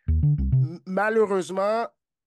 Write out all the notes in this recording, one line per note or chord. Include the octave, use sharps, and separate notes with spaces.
D#2
D3
C2
C3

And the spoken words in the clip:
malheureusement,